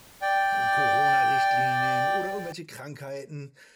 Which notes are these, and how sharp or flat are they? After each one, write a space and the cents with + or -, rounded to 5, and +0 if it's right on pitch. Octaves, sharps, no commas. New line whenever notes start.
D5 +0 G5 +0